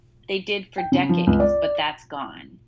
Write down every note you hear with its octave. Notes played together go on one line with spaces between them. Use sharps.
G5
C#3
F3
C#2
D5